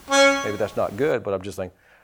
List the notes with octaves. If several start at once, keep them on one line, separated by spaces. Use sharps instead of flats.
C#4